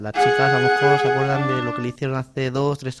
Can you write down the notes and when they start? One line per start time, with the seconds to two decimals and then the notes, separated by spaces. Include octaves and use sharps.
0.14 G#4 F#5
1.33 D4